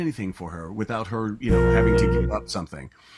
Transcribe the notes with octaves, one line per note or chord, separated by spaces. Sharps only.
B1 F3 A#4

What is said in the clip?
anything for her without her, you know, having to mm-hmm. give up something.